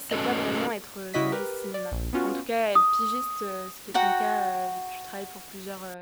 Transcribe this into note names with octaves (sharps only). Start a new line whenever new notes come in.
A3 C#4 F#4 A4 B4 D#5
C#3 E4 F#4 D#5 B6
G4 A#4 B4
D5
A#1
B3 C#4 F4 F#4
D#6
F#4 F#5 G5 A#5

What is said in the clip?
C'est quoi vraiment être euh, journaliste cinéma? En tout cas, être pigiste, euh, ce qui est ton cas, euh, vu que tu travailles pour plusieurs,